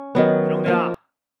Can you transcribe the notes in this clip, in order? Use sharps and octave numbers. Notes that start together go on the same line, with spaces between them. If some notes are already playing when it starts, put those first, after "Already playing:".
Already playing: C#4
D#3 F#3 B3
F3 A#3 F4